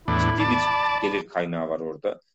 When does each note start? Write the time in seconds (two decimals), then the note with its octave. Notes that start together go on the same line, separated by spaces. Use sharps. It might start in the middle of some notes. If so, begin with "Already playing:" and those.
0.08 E2 A2 D4 E4
0.40 D5 A5 B5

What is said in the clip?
ciddi bir gelir kaynağı var orada.